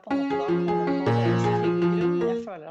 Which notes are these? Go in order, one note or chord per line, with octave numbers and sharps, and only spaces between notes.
C#4
G#4
F3
G#4
C#4
A#2
F3
G#4
F3
F3
F3
A#3